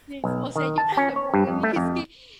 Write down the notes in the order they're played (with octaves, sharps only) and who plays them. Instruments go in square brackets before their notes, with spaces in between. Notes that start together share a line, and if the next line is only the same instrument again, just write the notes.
[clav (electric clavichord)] B1
D#3
A5
C#4
C#5
G2
F2
A3
F2